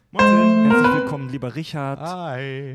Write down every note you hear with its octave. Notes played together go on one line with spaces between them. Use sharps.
G#3 C5
A3
A3
B3 A#4
B4
C4